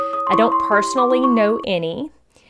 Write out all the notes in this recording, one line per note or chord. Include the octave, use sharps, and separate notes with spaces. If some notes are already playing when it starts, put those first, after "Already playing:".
Already playing: E4 C#5 D#6
D#6
C6
E4 C#6
C6
G4 C6
D6
E4
C#6